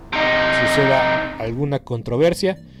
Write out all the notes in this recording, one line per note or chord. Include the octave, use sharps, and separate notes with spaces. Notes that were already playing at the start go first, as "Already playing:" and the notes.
C3 D#4